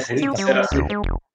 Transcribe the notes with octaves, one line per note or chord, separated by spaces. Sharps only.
C#4
G3
D2
G#3
F1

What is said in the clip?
sì, pulita. Stasera, sì.